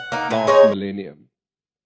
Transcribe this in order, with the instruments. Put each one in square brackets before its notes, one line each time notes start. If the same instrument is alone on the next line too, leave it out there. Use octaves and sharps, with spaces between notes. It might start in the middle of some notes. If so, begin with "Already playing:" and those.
Already playing: [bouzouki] F#5
A#3 D#4
A#2 G#5
G#3 D#4 C#5